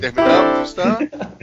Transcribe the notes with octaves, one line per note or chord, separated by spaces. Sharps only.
C4 D4 E4 G4 A4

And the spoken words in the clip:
terminamos, Stan?